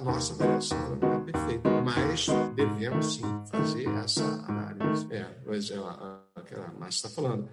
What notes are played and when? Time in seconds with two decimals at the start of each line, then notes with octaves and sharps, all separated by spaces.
0.08 D#2
0.40 D#3 G#3 B3 F#4
0.71 D#2
1.02 D#3 G#3 B3 F#4
1.34 D#2
1.65 D#3 G#3 B3 F#4
1.96 D#2
2.28 D#3 G#3 B3 F#4
2.59 G#2
2.91 D#3 A3
3.23 G#2
3.53 A3
3.59 D#3
3.86 G#2
4.17 D#3 A3
4.48 G#2
4.80 D#3 A3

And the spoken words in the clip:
nossa avaliação ela não é perfeita, mas devemos sim fazer essa análise. É, pois é, aquela Márcia está falando.